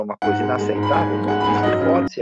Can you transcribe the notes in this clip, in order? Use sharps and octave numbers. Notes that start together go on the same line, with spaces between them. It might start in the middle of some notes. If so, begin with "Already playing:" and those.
G#2 F#5
G#3
G#3
G#2
B5
G#2 G#5
G#3
G#3 F#5
B5
G#2 G#5
F#5
F#2 D#5
C#3